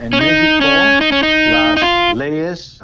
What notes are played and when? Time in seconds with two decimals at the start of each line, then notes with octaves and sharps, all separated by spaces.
0.13 C#4
0.21 D#4
0.61 C#4
1.01 D#4
1.12 C#4
1.23 D#4
1.77 D#4
1.82 F4